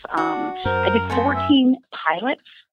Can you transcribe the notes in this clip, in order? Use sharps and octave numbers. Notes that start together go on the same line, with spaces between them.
D4 F#4
F#2 A#4 C5
A3 B3 C4 G#5
E5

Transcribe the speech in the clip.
Um, I did 14 pilots